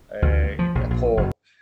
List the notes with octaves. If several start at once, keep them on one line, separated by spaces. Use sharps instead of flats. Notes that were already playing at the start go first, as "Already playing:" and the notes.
D2
D2
F3
A#1
A#1
F#1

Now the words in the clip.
Uh, a poor,